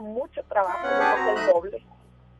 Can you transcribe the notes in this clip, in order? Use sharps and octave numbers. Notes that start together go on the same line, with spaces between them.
E4 F4
B3 C#4 F#5
D4 G4 G#4 B4 F#5
C4 F#4 A#5
A3 D#4 D#5 E5 B5 F#6